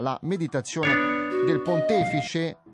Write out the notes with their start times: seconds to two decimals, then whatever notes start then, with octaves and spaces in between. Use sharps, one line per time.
0.83 B3 D4 C#5
1.30 F#4
1.66 D#5
1.89 F5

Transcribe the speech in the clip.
La meditazione del pontefice